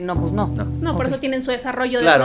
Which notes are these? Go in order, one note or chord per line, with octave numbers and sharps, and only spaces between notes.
D#2 B2 D4